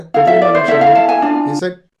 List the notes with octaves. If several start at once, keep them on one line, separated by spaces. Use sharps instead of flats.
E4 A4 F5
E5
D5
C5
E4 A4 E5
F5
A5
G#5
D4 F4